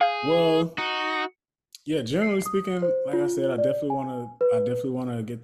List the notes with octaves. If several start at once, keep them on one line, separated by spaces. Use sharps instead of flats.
G#4 F5 G6
D#4 F#4
C7
D#6
C5
F4
D5
G#5
B4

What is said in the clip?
Well, yeah, generally speaking, like I said, I definitely want to I definitely want to get